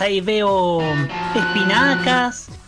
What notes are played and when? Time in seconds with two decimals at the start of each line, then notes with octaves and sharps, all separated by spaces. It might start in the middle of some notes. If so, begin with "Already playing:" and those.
0.80 E3
1.09 F3 F#3
1.37 F#6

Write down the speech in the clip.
Ahí veo espinacas,